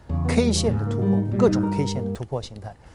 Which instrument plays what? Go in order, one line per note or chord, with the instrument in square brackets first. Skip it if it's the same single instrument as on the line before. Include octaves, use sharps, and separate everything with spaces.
[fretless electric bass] E2 [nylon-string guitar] C#3
[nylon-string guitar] B3
G3
C#3
[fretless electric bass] A#2
[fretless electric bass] G#2 [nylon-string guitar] C#3
[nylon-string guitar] A#3
G3
D#4
[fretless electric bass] A#2 [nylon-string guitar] G3
[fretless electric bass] G2 [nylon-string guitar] D#4
[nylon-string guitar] A#4
G3
A#3